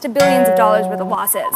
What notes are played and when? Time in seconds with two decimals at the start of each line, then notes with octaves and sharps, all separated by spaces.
0.20 F#3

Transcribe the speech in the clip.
to billions of dollars worth of losses.